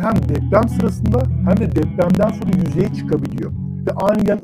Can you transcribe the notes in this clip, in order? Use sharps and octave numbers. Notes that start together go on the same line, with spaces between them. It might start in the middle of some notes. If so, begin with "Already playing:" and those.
E2 B2 B3
C#4
B3
C#4
B3
C#4
F#3 B3
E2 B2
E3
F#3
F#2 C#3 E3 G#3
F#3 B3
E3 G#3
F#3 B3
F#2 C#3 C#4
B3
G#3 C#4
F#2 C#3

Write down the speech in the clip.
hem deprem sırasında hem de depremden sonra yüzeye çıkabiliyor. Ve aniden